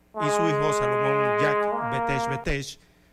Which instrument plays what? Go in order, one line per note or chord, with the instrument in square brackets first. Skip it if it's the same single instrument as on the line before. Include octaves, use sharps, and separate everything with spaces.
[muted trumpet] G#3
A#3